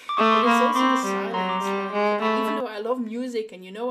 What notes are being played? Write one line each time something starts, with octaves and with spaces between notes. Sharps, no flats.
D6
A3 C#6 D#6
C6 D6
A#3 B5 C#6
B5 C#6
C4 C6 D6
G3
F#3 A#5 C6
C6 D6
G3
G#3
A3 B5 C#6